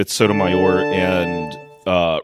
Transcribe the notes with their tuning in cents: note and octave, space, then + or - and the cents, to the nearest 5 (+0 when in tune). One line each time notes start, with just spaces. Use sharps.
D3 +0 A5 +0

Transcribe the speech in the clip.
it's Sotomayor and uh,